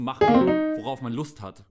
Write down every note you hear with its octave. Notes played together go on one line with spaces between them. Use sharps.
G#4
A#3
C4
F#3
D#4